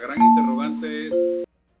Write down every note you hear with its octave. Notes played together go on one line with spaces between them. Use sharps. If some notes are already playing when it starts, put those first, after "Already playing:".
A#3 A5
F4 C5